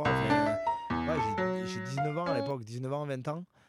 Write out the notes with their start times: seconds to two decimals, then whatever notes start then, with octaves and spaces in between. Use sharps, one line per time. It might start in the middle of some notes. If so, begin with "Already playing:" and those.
0.05 C2
0.30 D4
0.46 E5
0.67 A#5
0.90 E2
1.17 A4
1.38 F#3
1.97 F5
2.26 C#4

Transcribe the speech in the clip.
Enfin, ouais, j'ai j'ai 19 ans à l'époque, 19 ans, 20 ans.